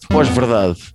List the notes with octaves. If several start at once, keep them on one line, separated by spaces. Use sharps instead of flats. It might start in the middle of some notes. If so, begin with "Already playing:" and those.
F2 G3
B3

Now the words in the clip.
de pós-verdade,